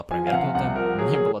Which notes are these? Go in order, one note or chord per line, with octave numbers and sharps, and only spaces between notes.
F3 G#5
F5
C3 F#5
C2 F#5
F3 A#4
F#3 G#4
G#4